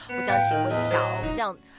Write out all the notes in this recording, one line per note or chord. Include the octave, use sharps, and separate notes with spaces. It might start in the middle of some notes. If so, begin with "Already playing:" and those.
B3
A2 F5 G5
D#3
E2 D#5
F#3 C5
E1 D#4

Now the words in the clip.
我想请问一下哦，我们这样